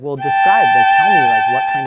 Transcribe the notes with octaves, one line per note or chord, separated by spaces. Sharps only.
G5 A5